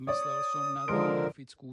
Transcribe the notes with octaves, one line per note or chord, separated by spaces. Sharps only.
C#5 D5 D#6
D3 F3 G#3 A#4 C6 D7